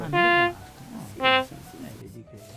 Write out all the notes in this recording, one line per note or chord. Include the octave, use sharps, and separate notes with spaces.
F4
C4